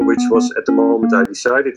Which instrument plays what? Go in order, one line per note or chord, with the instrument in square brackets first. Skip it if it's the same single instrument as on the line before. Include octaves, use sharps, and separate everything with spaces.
[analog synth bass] C#4
B3
B3
C#4
A#3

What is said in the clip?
which was at the moment I decided